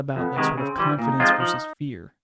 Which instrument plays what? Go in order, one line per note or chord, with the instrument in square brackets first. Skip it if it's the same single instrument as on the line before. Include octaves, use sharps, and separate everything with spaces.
[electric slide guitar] F2 [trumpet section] B3
[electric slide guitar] C3 D#3 G#3
[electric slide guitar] C#3 [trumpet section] C4
[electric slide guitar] E3 G3
[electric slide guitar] A#2 [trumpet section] D#4
[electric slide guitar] F3 G#3 C4 F4
F3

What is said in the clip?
about like sort of confidence versus fear